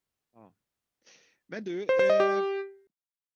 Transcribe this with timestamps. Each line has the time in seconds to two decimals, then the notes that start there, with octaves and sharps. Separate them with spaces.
1.89 C5
1.99 C5
2.10 D#5
2.20 G4